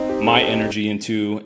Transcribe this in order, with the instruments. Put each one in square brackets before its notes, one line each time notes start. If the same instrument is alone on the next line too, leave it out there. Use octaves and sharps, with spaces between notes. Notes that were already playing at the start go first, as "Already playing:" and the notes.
Already playing: [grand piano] C4 [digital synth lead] D#4
[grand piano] G4
A4
G4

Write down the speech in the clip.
my energy into.